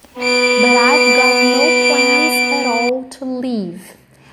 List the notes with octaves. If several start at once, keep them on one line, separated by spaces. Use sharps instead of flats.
B3 D7